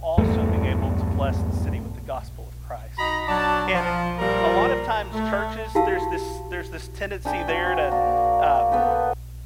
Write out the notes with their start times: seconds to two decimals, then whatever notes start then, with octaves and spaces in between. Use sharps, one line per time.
0.18 E2 G2 A3
2.98 D#4 F#4 D#5 A#5 B5
3.28 F#3 D4 D5 A5
3.74 F3
4.19 A#2 F3 G3 F4 A#4 A#5
5.13 A3
5.75 E4 F#4 G4 F5 A5 E6
7.25 D4 G#4 G5 B5
7.48 F#4 F5
7.66 C5 G#5
7.91 A#3 A#4 D5
8.72 B3 A4 B4 G5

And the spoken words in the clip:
also being able to bless the city with the gospel of Christ. And a lot of times churches, there's this, there's this tendency there to um,